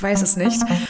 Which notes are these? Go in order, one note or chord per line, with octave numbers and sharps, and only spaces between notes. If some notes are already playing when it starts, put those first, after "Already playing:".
G3
A#3
A#3
F3